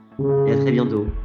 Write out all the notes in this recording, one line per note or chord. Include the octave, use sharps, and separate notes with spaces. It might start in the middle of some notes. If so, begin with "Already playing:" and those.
C#3